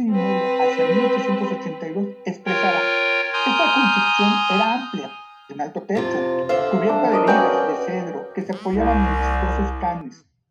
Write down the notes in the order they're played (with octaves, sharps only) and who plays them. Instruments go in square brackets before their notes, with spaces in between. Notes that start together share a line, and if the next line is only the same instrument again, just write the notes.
[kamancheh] C4 B4
[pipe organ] F4 A#4 C#5 G5
G#5 A#5 C6 D#6 F6 G6
[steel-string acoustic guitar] F2 C3 F4
[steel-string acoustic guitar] D3 C5 E5 [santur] F5
[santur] D4
A#4 D5 D#5
[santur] C#4 G5 [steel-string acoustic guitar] F#4 B4 D5
[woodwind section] C2